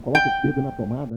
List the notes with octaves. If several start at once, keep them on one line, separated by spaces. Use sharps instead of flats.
G5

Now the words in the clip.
coloca o dedo na tomada,